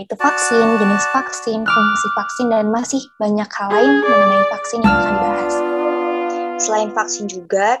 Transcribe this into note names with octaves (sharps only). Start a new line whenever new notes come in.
F#4 D5 A5
D6 F6 F#6
G#4
D5
C#2 B3 D4 F4 A5 E6 F6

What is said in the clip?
itu vaksin, jenis vaksin, fungsi vaksin, dan masih banyak hal lain mengenai vaksin yang akan dibahas. Selain vaksin juga,